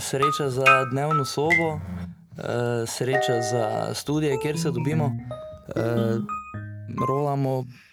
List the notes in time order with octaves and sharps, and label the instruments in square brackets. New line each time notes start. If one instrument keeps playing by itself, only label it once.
[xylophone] D#6
D#6 E6 G6 C#7 D#7 F7
E6
B6 C7
[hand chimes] G4 D#5 F#5 A#6
[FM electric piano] A4
E3
D#3
A#2
B2
D#5
E4
G#3
D#6
G#2
C6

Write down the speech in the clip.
sreča za dnevno sobo, eh, sreča za študije, kjer se dobimo, eh, rolamo,